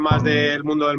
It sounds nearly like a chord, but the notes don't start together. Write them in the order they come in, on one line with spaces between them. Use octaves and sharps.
A#2 B3 F3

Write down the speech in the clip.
más del mundo del